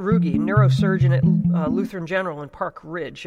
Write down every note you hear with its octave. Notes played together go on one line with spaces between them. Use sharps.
F3
A3 D4
C3
E3 G#3
C3
E3 G#3
F3
A3 C4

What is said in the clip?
Ruge, neurosurgeon at uh, Lutheran General in Park Ridge.